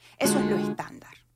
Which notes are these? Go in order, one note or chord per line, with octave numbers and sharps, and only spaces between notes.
D3 G#3 F4 F#4